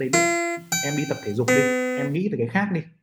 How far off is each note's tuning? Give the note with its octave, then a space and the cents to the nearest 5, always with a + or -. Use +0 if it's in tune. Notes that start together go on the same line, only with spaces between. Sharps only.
F4 -40
G5 -25
B3 +40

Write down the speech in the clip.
đấy nữa. Em đi tập thể dục đi. Em nghĩ về cái khác đi.